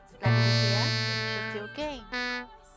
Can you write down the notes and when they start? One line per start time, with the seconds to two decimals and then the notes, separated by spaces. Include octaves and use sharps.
0.25 A#2 A3 D5
1.27 G6
2.12 B3